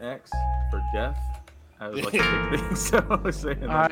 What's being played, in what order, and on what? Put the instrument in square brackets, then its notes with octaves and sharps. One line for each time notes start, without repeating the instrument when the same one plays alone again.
[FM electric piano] B1 G#5
[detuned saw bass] G1 [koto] E3 F3 A4 [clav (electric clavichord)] A#3 A#4